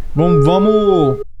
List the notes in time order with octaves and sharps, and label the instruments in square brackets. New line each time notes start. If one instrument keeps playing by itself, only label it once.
[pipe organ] G#4